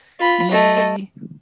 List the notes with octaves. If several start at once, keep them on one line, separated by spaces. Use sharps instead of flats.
F4 B5
A3 D#5